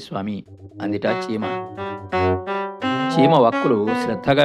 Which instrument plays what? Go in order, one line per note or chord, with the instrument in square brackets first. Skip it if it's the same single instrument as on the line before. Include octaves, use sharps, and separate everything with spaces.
[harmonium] G2
G2
G#2
[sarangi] F#3
[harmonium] A2 [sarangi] F#3
[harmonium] A#2
A2
G#2
[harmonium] G2 [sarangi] G3
[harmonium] G#2
G2
[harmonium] F#2 [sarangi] F#3
[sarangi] G3
[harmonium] G#2 [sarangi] C4
[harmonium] C3
D3
E3
[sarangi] C#4
[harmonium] F3 [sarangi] B3
[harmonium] D#3
F3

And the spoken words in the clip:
స్వామి అందిట చీమ. చీమ వక్కులు శ్రద్ధగా